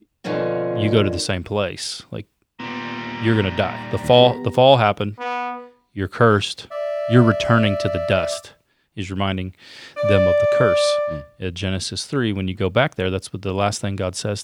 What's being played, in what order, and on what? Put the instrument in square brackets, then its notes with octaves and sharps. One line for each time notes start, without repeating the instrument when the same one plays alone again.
[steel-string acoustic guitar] B2 D3 F3 A#3 C#4 F#4
[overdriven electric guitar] A#2 G3 [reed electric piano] B3 [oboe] A#5
[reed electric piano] B3 G4
[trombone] B3
[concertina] D5 E5
[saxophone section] D5